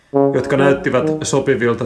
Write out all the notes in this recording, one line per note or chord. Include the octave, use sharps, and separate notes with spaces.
C#3
F#3
D#3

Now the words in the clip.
jotka näyttivät sopivilta